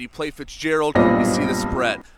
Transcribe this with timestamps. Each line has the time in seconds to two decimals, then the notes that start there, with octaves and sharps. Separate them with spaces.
0.95 B1 G2 A#2 C4 D#5 A#6